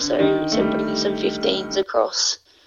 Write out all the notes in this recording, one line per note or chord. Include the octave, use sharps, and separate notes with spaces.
D3
D#3
A3
G3